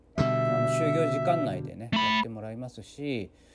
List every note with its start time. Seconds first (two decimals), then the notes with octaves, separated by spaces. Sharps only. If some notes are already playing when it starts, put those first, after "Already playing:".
0.18 B2 D3 G3 E5
1.93 A3 B5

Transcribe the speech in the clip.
あの就業時間内でねやってもらいますし